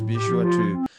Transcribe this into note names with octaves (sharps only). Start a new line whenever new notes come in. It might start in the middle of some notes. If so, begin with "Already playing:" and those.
Already playing: A2
G4
F3
F4
C4